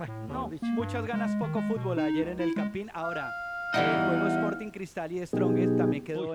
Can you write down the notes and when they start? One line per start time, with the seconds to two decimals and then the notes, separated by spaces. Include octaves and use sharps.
0.08 A2
0.29 D#2
0.62 A#3
0.80 G2
1.13 G#3
1.41 D#3
1.55 G#3
1.76 B2
1.97 D#4
2.22 C#2
2.39 E4
2.56 G#3
3.03 F5
3.74 E2 E3 G3 D#4 E4 F#5
5.33 B2 F#3 B3 D#4 G4 G#4